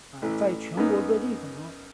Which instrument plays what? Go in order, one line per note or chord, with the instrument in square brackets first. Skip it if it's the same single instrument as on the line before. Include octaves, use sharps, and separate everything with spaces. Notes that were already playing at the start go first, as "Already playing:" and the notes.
[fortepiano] A1 E3
F#2 B3 D#4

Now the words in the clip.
啊，在全国各地可能